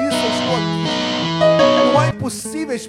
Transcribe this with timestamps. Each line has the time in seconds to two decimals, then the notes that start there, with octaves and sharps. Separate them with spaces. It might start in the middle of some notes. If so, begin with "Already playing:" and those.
Already playing: E5
0.12 B3 D#4
0.49 E3
0.85 B3 D#4
1.22 E3
1.41 D#5
1.59 D#4 C#5
1.62 B3
1.77 C#5
1.96 B2